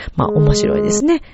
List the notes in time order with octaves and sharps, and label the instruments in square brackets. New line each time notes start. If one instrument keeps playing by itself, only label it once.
[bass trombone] G#3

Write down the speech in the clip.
まあ面白いですね。